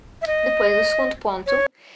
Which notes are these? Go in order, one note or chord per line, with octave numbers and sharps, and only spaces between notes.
E5
D#5
C#5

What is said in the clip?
Depois, o segundo ponto